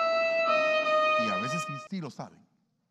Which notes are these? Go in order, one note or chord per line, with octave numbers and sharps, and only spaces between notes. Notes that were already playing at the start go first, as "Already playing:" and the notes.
Already playing: E5
D#5
D#5